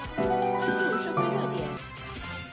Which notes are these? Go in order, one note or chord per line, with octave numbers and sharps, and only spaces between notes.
B2 G3 B3 E5
F#5
G5
B5
F#6
B2 G3 B3 G6
F#6
E6
C#3 F#3 A3 C#4 D6